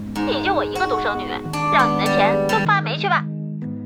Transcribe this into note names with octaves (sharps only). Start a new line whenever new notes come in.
G#2
F#4
D4
B3
G3
G3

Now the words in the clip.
你就我一个独生女，让你的钱都发霉去吧。”